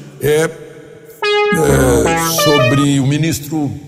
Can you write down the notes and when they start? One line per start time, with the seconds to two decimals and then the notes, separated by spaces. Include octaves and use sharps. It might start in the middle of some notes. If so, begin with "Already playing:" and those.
1.22 G#4
1.68 C#2
2.05 E3
2.38 D5
2.58 D#5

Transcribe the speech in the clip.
é, é, sobre o ministro,